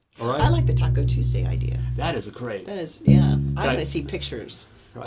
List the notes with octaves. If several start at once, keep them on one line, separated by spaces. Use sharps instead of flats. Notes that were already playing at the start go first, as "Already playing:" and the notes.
B1 A2
C#2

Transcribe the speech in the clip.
all right. I like the Taco Tuesday idea. That is a great. That is yeah. I want to see pictures right.